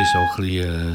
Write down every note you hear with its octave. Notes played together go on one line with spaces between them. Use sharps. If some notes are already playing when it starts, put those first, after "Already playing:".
Already playing: G#5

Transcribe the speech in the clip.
ist auch ein bisschen